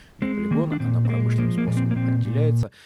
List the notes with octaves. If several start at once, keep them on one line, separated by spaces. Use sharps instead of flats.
G#3 C4
D#3 A#3
D4
A#2 C4
C4
G#3 A#3
F3 A#3
A#3
A#2
C4
A#3
A#2 C4
A#2